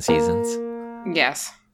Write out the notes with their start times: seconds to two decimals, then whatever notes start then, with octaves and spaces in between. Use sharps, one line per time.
0.08 A#3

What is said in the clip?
seasons. Yes.